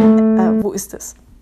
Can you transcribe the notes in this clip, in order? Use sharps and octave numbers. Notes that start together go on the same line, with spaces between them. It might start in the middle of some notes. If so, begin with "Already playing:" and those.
Already playing: A3